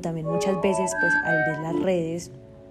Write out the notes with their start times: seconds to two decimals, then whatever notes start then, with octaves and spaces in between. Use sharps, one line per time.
0.24 G#4 D5 G#5 C#6
0.61 C#5 E5 A5 B5
0.92 D4 A5 G6 G#6
1.23 D#5 F#5 G6
1.50 B5
1.66 D4 F4 A4 B5